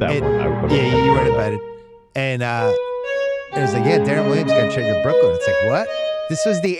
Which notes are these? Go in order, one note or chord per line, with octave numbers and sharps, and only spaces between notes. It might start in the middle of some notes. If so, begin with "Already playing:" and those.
Already playing: A#2 G3
G#4
A#4
B4
C#5
C#3 G#3 G4
G#4
D#5
D#5
D#5
B4
C#5
D#5
D#5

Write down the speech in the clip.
that It- one. I, I- yeah, I you, didn't you go weren't invited. And uh it was like, yeah, Deron Williams got traded to Brooklyn. It's like, what? This was the